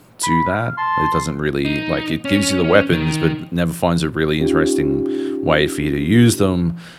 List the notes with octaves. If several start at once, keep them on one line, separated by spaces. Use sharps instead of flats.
B5
F5
A5 C6
D#4
C#4
C#4
D#3
C#4 D#4 F4 G4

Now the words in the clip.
do that. It doesn't really like it gives you the weapons, but never finds a really interesting way for you to use them.